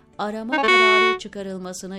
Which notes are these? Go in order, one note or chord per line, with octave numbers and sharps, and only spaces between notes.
D#4
C#4
A3
F#4